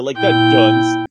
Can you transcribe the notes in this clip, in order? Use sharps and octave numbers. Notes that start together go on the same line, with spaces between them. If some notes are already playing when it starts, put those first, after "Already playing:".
A#2 E4 G5